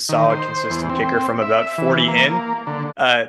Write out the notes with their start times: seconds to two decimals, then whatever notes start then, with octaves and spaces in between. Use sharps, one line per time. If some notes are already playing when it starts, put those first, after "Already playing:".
0.09 D#3
0.30 C5
0.70 E2
0.90 C4
1.42 E5
1.78 E3
2.08 A#3
2.67 D3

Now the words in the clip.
solid, consistent kicker from about 40 in. Uh,